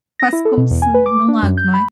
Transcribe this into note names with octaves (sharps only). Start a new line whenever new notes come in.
A#6
E4
A4
B2
E2
G#5
B4
D6
D4
F#2
G6
B5